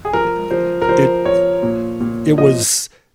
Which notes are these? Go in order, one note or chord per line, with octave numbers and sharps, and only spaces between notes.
G#4
F3 A#4
F3 C5
A#4
F3 C5
F3 C#5
A#2
A#2
F3 D#5